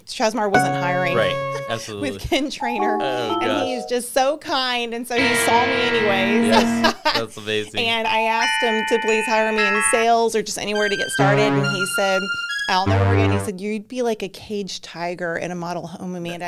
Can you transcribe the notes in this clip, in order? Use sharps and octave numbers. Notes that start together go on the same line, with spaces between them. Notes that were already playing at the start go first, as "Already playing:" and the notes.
C#3 C#5 F#5
G#5 A5
D#4 G4 F#5 G#5 C#6
E4 F4 F5 A5 E6 G7
A#4 C5 D#5 F#5
A#3 E4
A5 D#7
F#6 A6 A#6 C7 D7 F#7
D#7 E7
E6 G#6 A#6 C7 E7
C#6 B6
G6
C#3
F6
G#6
G2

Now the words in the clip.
Chesmar wasn't hiring. Right. Absolutely. With Ken Trainer. Oh, and he's just so kind. And so he saw me anyways. yes. That's amazing. and I asked him to please hire me in sales or just anywhere to get started. And he said, I'll never forget. And he said, You'd be like a caged tiger in a model home, Amanda.